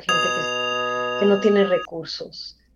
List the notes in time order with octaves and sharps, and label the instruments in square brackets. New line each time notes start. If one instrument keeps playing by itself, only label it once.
[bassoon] B2 [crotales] D#6 G#6 F7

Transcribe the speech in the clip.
gente que, que no tiene recursos.